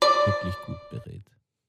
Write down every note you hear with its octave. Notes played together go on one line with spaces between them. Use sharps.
D5